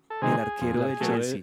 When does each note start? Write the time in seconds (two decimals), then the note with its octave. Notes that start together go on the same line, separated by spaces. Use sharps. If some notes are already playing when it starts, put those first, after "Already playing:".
0.10 A4
0.22 C3 D#3 G#3 G#4
0.61 F2
1.00 F#3 A3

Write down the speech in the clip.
el arquero, El del arquero, Chelsea.